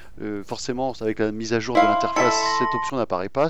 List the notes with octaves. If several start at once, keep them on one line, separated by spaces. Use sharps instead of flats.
E4 F5 C6
E4 A4 E5 A5 C#7
C6 A#6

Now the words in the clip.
euh, forcément, avec la mise à jour de l'interface, cette option n'apparaît pas.